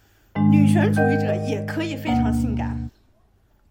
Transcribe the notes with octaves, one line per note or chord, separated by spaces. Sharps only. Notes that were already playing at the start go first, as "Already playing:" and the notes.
G#2 D#3 G#3 D4
A#4 D#5 F#5 G5 G6
D#5
D2 B2 A#3